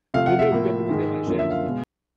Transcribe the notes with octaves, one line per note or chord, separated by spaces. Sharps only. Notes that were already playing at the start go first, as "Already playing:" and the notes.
C3 F3 A3 F5
F#5
E5
A2 F3 A#3
G#2 D#3 G#3
F#2 D3 F3 A#3
E5
F5
B2 G#3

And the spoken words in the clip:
No meio campo não tem mais Gerson,